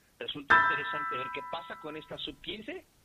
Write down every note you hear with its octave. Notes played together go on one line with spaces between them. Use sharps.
B5 E6 G6 A6